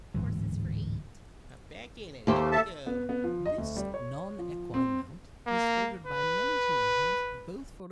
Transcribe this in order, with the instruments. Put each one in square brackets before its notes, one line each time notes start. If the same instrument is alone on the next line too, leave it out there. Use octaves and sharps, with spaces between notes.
[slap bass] D1 G#2 E3 F#3
[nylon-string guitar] D#2 G4 C5 [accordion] A3 A#3
[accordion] A4 E5 A5
[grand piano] B3
B3
F3
D#5
D2
G3
C#5
F3
C4
[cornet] A#3
B4